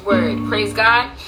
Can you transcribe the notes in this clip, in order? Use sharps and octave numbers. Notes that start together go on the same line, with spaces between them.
G#2 A#3 D4 C#6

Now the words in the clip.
word. Praise God.